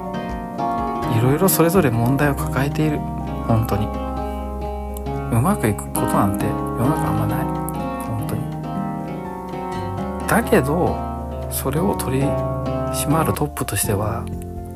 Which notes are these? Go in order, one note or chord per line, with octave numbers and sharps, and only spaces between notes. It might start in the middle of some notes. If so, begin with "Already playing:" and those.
Already playing: F#3 F5
A#3 C5 D#5
A#3 C#4 F4
G#4
F#4
F4
D#3 C4 D#4
A#3
A#3
D#3
A#3
G#3 C#4
C4
G#3 C#4
C4
G#3
G#3
C#3 C#4
G#3
G#3 C4 D#4
C#3 C#4
D#3 D#4
C#4
C4
C#4
F#3 C4
A#3 C#4
D#3
A#3 C4
F#3 C#4
F#3 C4
C4
F#3 C#4
C4
C3 C#4
A#3 C4
C3
F#3
C3 C#4
C3 C4
F#3 C#4